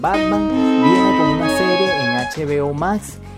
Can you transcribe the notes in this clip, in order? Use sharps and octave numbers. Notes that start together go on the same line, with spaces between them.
D#4
C4 A4
B5
C#5 G#5